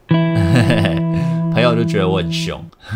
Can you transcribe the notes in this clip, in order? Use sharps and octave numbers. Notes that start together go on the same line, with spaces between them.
E3 E4